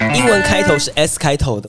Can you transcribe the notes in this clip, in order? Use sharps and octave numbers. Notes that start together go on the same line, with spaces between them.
A2
D3
B2
D4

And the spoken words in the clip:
英文开头是 S 开头的。